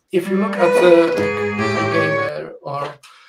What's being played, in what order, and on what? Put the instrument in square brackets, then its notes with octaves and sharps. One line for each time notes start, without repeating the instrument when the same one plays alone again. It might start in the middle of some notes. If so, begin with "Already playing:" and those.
[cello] G3
B4
G#2 G#4
A2 G4
C#5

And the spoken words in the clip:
If you look at the like PyGamer or